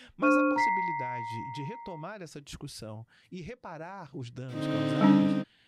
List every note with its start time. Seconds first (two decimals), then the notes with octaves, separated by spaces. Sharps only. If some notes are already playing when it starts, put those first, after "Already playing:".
0.22 D4 C5 C#6 F6 D#7
0.56 A#5 B6 C7
4.54 D3 C4 D#4
5.01 G3 C#4 D4